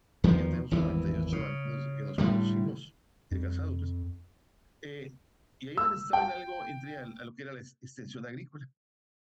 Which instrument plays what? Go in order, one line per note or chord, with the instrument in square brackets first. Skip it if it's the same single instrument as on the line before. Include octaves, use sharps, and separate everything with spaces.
[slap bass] E2 D#3 F3
G#1 E2 E3
C#3
A2 D3 G3
[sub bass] F2
[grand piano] E6
G5